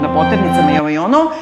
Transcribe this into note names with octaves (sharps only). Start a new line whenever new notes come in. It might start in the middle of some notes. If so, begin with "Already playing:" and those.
Already playing: F2 F3 C4
G5
G5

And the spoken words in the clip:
na poternicama i ovo i ono.